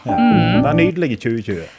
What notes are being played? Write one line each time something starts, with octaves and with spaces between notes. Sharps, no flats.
D4 G5
A#1
D4